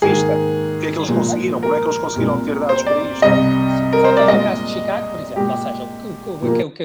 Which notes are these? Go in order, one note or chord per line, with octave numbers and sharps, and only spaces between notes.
G#2 D#3 A#3 G#4
A#2 F3 G#3
A#4
C2 A#2 G#3
C5
D5
C2 C3 G3 D#5
A#4
C5
D5
A#2 G#3 D#5
A#2 G#3 G4
A#2 F3 A#3